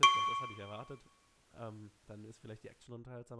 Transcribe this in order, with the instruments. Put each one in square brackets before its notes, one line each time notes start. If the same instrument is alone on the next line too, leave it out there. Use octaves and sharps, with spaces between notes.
[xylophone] C#6 C7 D7